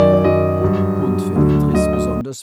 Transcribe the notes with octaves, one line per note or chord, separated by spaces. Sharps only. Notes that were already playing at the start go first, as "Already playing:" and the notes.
Already playing: F#2 D#3 F#3 D5
D5
F#2 D#3 F#3 D#5
G2 F#3
G2 F#3
D2 D3 F#3
D2 D3 F#3 D#5
D#5